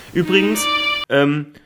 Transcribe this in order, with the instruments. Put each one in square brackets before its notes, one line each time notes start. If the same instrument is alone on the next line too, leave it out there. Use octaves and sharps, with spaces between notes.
[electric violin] D#4
D5